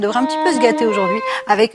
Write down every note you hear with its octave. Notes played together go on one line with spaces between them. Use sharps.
D#4
C5